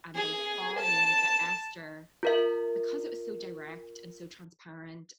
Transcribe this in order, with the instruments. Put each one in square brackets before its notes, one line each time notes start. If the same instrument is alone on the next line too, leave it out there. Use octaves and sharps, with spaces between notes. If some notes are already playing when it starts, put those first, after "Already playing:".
[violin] G#4
A5
[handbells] F4 A#4 E5